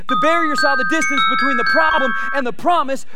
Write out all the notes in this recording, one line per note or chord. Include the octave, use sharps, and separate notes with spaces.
D#6
G6
C#7
E6
G#6
G6
C#6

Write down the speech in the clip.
The barrier saw the distance between the problem and the promise.